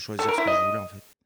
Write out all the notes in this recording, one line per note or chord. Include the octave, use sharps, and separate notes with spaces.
A4
A#4
E4
D#5